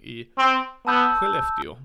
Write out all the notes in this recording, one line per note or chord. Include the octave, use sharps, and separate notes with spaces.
C4
B3 A5 E6 G6